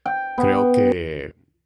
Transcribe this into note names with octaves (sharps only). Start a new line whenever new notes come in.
G5
B3